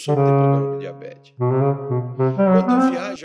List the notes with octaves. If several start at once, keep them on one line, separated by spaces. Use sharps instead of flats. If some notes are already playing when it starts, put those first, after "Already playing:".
D3
C#3
B2
C3
C#3
B2
C3
G3
F#3
B3
C4